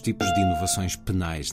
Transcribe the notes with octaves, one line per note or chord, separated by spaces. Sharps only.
F5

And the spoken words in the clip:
tipos de inovações penais